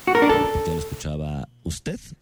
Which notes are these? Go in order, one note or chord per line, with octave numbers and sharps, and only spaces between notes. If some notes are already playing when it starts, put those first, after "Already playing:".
F#4
A#4
D4
A4